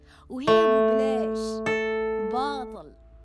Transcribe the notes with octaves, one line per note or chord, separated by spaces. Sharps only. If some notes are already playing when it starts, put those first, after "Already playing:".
A3
A4